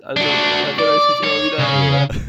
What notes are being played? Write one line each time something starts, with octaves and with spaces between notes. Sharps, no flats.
D4 F#4
D5
C#5
C#3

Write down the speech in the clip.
Also erinnere ich mich immer wieder oh, dran,